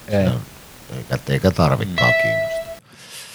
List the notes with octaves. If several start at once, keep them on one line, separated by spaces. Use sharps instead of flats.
E5